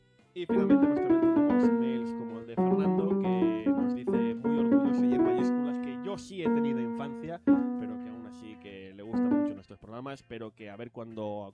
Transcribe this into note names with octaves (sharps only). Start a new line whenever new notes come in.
A#3
G3
C#4
D4
F#4
E4
E4
D4
B3
A#3
F#3
G3
F#3
G3
G3
F#3
E4
C#4
B3
G3
A#3
A#3
A#3
C#4
B3
B3
F#4
E4
F#4
B3
A#3
C#4
B3
B3
D4